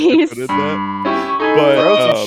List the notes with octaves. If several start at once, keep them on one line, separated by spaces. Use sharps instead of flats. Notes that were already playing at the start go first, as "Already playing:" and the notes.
G2 B5
C#4 E4 G4 C#6
D#4 A4 G#5 B5
D#5 C#6